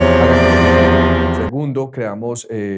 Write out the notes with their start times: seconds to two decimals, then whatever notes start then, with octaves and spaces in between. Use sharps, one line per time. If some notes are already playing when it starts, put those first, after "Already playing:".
Already playing: E2 C3 F3 C#5
0.34 D5